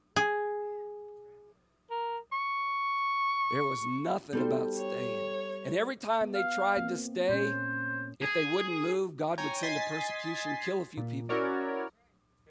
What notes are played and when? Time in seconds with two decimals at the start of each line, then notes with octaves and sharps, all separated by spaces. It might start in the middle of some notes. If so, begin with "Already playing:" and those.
0.16 G#4
1.90 A#4
2.32 C#6
4.33 G3 B3 D#4 F#4 A4 C5
4.78 C#5
6.21 B3
6.35 F5
6.77 A#3 C4
7.29 A#2 C#4 C5
8.22 G#4
9.38 C#5 G5 G#5 A#5
9.63 D#5 G#5 C6 A6 B6 C7
10.97 A#2
11.29 C#4 E4 F#4 A#4 C#5 D5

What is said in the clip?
There was nothing about staying. And every time they tried to stay, if they wouldn't move, God would send a persecution, kill a few people,